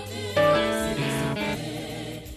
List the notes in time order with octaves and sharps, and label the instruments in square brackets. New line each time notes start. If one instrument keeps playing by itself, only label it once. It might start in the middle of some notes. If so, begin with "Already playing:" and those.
[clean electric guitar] D#3 C#4 [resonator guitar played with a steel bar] D5
[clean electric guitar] A3 [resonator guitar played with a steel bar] E4
[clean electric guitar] C#3 A3
G#3 D4